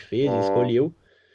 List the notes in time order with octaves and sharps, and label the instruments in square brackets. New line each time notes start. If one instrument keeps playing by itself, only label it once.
[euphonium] G2